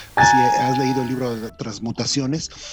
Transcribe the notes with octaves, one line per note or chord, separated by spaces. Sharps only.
G#5 A#5 F#6 G#6 A6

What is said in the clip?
si has leído el libro de transmutaciones,